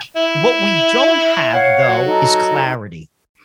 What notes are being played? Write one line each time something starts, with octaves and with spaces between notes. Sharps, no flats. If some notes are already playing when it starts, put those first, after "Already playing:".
E4
C#5 F5 F#5
F#3
D#4 A4